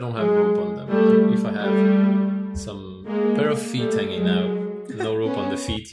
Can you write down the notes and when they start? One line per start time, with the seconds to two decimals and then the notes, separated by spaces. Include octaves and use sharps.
0.17 F#3 G#3
0.88 G3 A3
1.61 G3 A3
3.06 G#3 A#3
3.79 G3 A3
4.14 F#3 G#3
5.24 B3 C#4